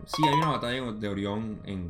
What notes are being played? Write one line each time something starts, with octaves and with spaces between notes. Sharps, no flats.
C#6
A#5
B5
C6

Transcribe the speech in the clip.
Sí, hay una batalla de Orión